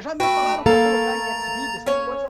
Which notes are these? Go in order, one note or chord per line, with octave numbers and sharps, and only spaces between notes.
A3 F#4 B4 G5
A#3 A4 F5 A#5 A6
C#4 C#5